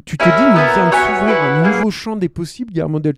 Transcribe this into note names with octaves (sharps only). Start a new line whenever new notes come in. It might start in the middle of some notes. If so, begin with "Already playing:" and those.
C#4 E4 A#4 E5
B3 E4 A#4
F#4 C#5 E5 G#5
E4 B4 F#5
A#3 C#4 E4 G#4